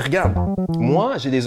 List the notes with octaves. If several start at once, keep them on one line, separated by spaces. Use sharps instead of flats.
F#2
F2
G3
F#3
E3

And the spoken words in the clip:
regarde, moi, j'ai des